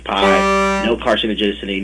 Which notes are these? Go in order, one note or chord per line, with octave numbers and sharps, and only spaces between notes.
G3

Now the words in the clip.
pie, no carcinogenicity,